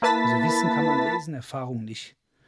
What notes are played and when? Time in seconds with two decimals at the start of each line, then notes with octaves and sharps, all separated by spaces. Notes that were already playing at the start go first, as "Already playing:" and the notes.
0.02 A#3 E4 B4 A5 A6 B6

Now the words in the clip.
Also Wissen kann man lesen, Erfahrung nicht.